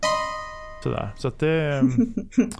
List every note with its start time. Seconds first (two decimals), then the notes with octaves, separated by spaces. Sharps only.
0.03 D#5 B5 C6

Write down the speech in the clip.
Sådär. Så att det...